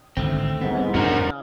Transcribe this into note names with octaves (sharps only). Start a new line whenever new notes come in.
G#1 D2 A2 A3 C4
G#2 G3 B3 C4
F2 A2 C3 B3 C#4 D4 F#4 A#4